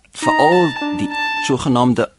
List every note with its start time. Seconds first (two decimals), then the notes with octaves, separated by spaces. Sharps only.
0.22 D#4 A#5
0.52 A5
0.81 D4
1.11 A5